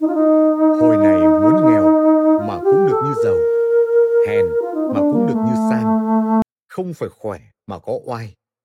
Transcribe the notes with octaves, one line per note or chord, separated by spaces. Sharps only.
D#4
F4
D#4
F4
G4
A4
A#4
F4
D#4
C4
D4
A#3
A3